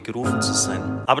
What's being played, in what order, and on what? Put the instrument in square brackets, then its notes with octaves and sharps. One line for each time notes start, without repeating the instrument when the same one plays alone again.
[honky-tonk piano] G#1 C3 A3 D#6 F6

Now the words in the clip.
gerufen zu sein. Aber